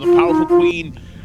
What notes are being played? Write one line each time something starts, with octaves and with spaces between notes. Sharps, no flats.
F4
D#4
F4